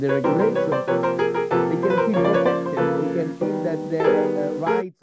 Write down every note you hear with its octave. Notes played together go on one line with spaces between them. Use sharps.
B4 C#5
C3 E3 G3 B3 A#4 C5
A#4 C5
B4 C#5
C5 D5
C3 F3 A#3 B4 C#5
A#4 C5
G#4 A#4
G#4 A#4
C3 F3 A#3 A4 B4
C5
B4
A#4 C5
C#3 F3 A#3 C#5
D5
B4 C#5
C5 D5
C5
C#3 F3 A#3 A4 B4
D#3 G3 B3
A4
D#3 G3 B3 G#4 A#4
A3 G#4 A#4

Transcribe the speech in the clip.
the regulation they can feel protected. They can feel that their uh, rights